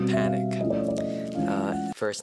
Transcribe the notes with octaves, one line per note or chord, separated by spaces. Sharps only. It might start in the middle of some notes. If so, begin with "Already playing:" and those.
Already playing: B2 G3 C4
E5
F5
F3 A3 C#4 E4 D#5
D5
C#5
D5
D#5
E3 G#3 C#4 F4 F5
F#5